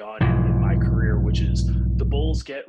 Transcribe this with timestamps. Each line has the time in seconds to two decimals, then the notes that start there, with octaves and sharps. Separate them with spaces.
0.21 B1 G#2 E3 F3